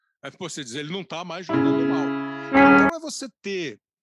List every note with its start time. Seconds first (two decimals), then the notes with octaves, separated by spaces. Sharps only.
1.49 C#3 E4
2.54 D#1 C#4 G#4 B6